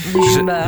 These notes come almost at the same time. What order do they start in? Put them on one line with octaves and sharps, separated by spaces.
F#4 A5 C6